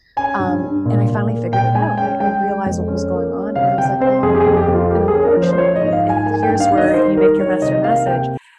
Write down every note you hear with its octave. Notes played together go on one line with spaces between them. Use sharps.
C#4 G#5
G2
G2
A#2
A#2
A#3
A#2 G5
G#3 G#5
C#4 G5
G#3 G5
G#3
F2
C#4
A#3
C#4
C3 F5
C3 G5
C4 C5
F2 G#4
G4
G#4
F2
G4
F2
F4
A#3 G4
G#4
C#4
A#4
F3
C5
C5
F3 C#5
D#5
G#2
F5
G#2 G#5
A#3 G#5
G5
G2
F5
D#3
D#5
D#3 C5
G3 A#4
D#3 C#5
C3 D#5
A#3 F5
C3 G5